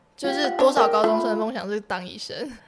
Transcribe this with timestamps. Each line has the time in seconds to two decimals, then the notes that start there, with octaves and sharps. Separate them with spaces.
0.24 F4 G4
0.44 F#5
0.59 D4 C#5
0.77 G#3 G4 A#4 G5
1.04 A3 F4 B5